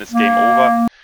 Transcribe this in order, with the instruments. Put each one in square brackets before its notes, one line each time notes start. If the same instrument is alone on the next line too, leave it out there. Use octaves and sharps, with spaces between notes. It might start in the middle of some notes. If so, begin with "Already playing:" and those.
[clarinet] A#3